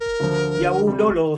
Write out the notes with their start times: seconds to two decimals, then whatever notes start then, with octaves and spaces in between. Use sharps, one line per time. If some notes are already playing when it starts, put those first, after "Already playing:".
Already playing: A#4
0.20 D2 D3 F3
0.87 C3 G3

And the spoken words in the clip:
Y a uno lo